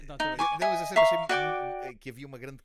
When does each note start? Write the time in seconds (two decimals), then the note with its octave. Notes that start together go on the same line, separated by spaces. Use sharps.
0.20 D#4
0.39 G#5 C#6 D6
0.61 D#5 E5 G#5
0.96 E5 F5 A#5 C#6
1.29 F#4 D5 G5 D6